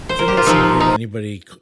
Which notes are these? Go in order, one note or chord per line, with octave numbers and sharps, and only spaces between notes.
C5
A#4
G4
F4
C3 F3 C4 D#4
D#4